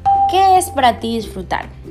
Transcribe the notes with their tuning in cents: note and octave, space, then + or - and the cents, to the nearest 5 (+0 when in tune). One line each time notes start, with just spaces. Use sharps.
G5 +15